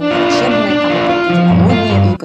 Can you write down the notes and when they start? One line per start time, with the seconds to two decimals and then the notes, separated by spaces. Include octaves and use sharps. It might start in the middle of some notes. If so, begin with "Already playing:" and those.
Already playing: D4
0.11 F4
0.31 D4
0.51 D4
0.70 D4
0.90 F4
1.09 F4
1.30 F3
1.50 G2
1.69 F4
1.90 G2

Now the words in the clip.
на врачебные, там и по эпидемиологии, и по